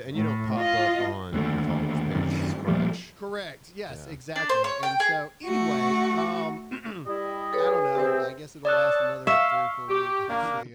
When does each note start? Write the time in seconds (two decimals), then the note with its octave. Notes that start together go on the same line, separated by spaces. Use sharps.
0.15 A2
0.59 F4 D#5
1.33 D#2 D3 G#3 A3
2.15 F#2 C3 D#3
2.67 A#2 F3 G3 A3
4.36 D4
4.49 C5
4.64 C#5
4.83 G5
5.00 G#4
5.45 A3 F#4
7.06 G3 E4 D#5
7.53 G#4 A4 B4 C#5
7.95 C3 C4 G4 C5
8.65 A4 C#5 D5 A5 D#6 F#6
9.27 E5 F5 C#6
9.89 G4
10.28 A#3 D4